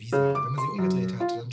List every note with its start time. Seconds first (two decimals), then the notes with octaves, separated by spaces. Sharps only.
0.12 C#3
0.35 D6
0.58 C6
0.78 F#2
1.20 F4